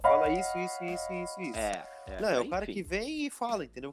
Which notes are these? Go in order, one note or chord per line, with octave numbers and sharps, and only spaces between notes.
C#5 D#5 F5 F#5 B5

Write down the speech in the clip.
fala isso, isso, isso, isso, isso. É, é. Não, é o cara que vem e fala, entendeu?